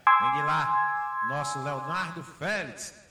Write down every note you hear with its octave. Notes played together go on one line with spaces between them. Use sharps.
G#5 C6 D6 E6 G#6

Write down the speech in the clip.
Vem de lá, nosso Leonardo Félix.